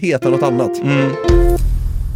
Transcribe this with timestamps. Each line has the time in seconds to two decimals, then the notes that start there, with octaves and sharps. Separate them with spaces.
0.22 F4
0.33 G4
0.45 A#4
0.90 C5
0.97 A4 A#4
1.13 A4
1.24 F4